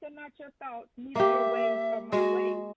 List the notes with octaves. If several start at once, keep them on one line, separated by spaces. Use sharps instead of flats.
A#3 G4 E5
G#3 F#4